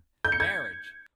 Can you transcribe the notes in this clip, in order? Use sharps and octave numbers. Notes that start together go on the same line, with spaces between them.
G6
C#7
G#6